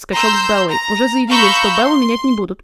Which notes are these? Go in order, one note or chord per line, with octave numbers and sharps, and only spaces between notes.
A#5 C6 E6 G6
A#5
F5 A#5 B5 C#6 E6 G6
C6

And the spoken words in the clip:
скачок с Беллой. Уже заявили, что Беллу менять не будут,